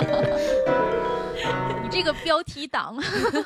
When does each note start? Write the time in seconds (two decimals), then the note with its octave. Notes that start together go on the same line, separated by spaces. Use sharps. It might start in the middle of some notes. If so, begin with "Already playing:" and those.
Already playing: G3 A#3 D#4 G4
0.08 D5
0.27 D5
0.47 C5
0.66 D#3 F#3 B3 E4 B4
0.79 A4
0.92 A#4
1.05 B4
1.44 C3 D#3 F#3